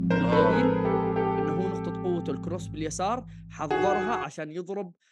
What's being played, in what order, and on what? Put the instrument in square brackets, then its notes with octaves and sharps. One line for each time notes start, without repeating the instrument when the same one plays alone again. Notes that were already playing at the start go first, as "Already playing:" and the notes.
Already playing: [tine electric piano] A1 A2 F3 G#3 C4
[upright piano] A#4 C5
A4 B4
G#4 A#4
G4 A4
G4 A4
[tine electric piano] A1 G#2 E3
[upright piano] F#4 G#4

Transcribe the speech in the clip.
والدليل آه. إنه هو نقطة قوته ال cross باليسار حضرها عشان يضرب